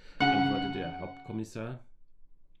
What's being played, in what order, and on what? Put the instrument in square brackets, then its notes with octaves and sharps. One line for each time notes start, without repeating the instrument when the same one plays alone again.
[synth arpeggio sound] C#3 C#4 D4 [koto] F#5